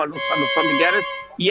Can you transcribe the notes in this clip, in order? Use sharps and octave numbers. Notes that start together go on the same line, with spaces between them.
C#5 C6